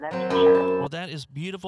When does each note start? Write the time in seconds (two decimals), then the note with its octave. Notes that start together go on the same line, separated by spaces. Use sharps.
0.11 F#3 C4
0.30 F#2 E4
0.55 A5